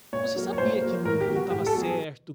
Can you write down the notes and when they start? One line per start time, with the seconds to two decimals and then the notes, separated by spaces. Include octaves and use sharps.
0.13 A#2 C#5
0.36 F#3 A#3
0.53 C#5
0.58 A#2 C5
0.82 F#3 A#3
1.04 A2 A#4
1.21 G4
1.27 F#3 B3
1.36 F#4
1.50 A2 G4
1.67 A4
1.75 F#3 B3
1.81 G#4